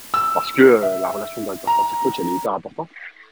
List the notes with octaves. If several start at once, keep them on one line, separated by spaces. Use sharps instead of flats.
E6
E5
A#5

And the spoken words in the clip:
Parce que euh, la relation directeur sportif-coach, elle est hyper importante.